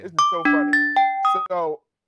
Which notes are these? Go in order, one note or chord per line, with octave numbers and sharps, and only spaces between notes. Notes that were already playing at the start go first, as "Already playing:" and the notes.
D6
D4
A6
G5
D#6